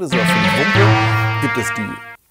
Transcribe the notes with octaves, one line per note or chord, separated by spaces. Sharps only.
F3 A3
F3
F#3
A2 A#3
A#3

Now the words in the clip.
ist, ist ja auch völlig Wumpe, gibt es die